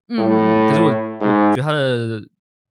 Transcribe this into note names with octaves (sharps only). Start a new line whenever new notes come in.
A2
G#2